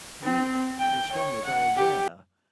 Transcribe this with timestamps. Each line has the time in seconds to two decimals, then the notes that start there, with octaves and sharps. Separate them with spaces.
0.23 C4
0.79 G5
1.12 C#5
1.45 F#5
1.76 G4